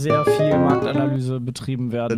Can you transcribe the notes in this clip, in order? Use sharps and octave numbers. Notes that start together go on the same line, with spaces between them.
D5
G#4
D#5
F2
F#4
G#4
D4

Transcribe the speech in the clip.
sehr viel Marktanalyse betrieben werden.